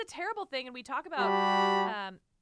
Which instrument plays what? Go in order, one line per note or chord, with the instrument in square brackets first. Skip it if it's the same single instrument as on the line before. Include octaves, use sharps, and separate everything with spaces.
[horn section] G3 F#4 G4 A5 B5